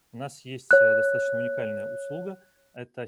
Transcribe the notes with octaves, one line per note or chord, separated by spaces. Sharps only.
C#5 F#6